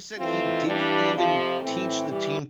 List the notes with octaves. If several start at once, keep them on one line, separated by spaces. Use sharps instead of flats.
F2 E3 A3 C4 F4
G2 E3 G3 D4
F2 C3 F3
A2 E3 A3 C4
E3 G3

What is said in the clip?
said he didn't even teach the team